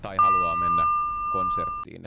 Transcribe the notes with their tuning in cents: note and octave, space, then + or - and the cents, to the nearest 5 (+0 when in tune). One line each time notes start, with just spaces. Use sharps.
D6 +35